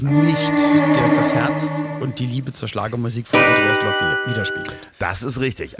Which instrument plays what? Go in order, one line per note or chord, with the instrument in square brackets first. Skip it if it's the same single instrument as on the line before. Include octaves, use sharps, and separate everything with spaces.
[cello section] D#3 D4
[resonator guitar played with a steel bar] D#4 G4 B4 [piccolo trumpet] F#6